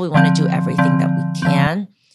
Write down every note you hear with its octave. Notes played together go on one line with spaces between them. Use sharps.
D3 F3 C4
D3 F3 C4
D3 F3 C4